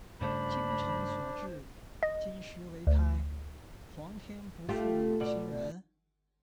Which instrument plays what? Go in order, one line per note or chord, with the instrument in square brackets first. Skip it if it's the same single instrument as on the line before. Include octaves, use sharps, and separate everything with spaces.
[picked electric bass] G2 C#3 A3 [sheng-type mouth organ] D4 [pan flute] C5 [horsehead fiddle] B5
[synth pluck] D#5
D2
[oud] A3 F4 G4
B2 D5